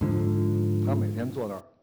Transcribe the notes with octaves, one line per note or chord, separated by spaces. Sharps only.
G#2 D3 F3